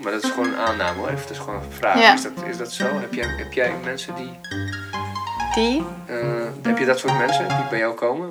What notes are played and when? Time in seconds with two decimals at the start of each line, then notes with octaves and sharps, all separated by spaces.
0.23 C4 G6 A#6
0.44 G#6 C7
0.66 F2 G6 A#6
0.87 G#6 C7
1.08 C#3
1.52 C#2
1.94 C4
2.37 F3
2.80 G3 G6 A#6
3.23 C#2 G6 A#6
3.66 F3
4.09 F3
4.44 G#6
4.51 G2 G6 A#6
4.68 A#6
4.72 F6 G#6
4.93 G2 G#5 C6
5.15 C6
5.27 A#5
5.37 A#1 G#5
5.51 G5 A#5
5.80 F3
6.22 C#3
6.65 A#3
7.07 C#3 G5 A#5
7.28 F5 G#5
7.50 C#3 F5 G#5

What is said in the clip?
Maar dat is gewoon een aanname hoor. Even, dat is gewoon een vraag. Ja. Is, dat, is dat zo? Heb jij, heb jij mensen die. Die? eh, heb je dat soort mensen die bij jou komen?